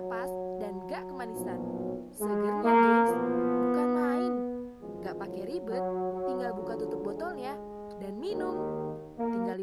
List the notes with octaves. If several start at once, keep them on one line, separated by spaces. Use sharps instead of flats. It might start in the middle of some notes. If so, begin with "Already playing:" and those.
Already playing: F#3
B1 A#2 F3
G#3
A#3
B1 A#2 F3 B3
G#1 F#2 F3 G#3
F#3
F#3
F#3
D#2 D3 F3 F#3
F#3
G#3
D#2 D#3
A#3